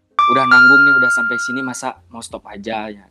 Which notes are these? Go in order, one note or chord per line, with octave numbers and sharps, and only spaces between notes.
D6
F6